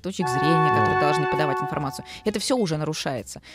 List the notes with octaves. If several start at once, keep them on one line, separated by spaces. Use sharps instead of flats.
F#4 A5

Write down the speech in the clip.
точек зрения, которые Ну. должны подавать информацию, это все уже нарушается.